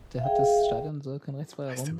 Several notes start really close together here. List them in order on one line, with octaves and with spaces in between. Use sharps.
E5 F5 G5 G#4